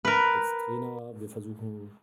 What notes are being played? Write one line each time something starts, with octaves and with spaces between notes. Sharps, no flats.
A#4 B4